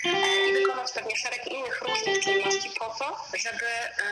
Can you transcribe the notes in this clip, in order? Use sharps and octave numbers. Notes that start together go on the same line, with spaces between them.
F4
G4
A4
G4
G4
G4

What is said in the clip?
e, i wykonać pewnie szereg innych różnych czynności po to, żeby e,